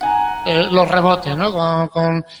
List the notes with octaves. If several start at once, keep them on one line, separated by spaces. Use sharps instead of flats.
F#5 G#5 A#5